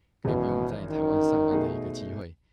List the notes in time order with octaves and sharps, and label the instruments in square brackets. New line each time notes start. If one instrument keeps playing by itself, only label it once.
[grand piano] G#1 F#2 E3 [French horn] B2
[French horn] D#3
[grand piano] B2 A3 D#4 G#4